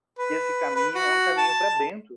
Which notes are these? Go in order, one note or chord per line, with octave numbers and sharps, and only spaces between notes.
B4
B4
F#4
A5